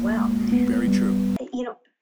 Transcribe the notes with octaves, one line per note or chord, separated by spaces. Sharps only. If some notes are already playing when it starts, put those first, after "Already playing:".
Already playing: A#3
G#3
B3
G3